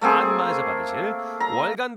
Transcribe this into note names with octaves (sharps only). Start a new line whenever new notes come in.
A3 A#3 C4 G#4
A#5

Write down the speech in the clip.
안마자 받으실 월간